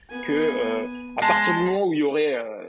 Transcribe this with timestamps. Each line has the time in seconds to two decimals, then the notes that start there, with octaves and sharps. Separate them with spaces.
0.10 B3 G#5
1.22 G#3 G#5 A5 C6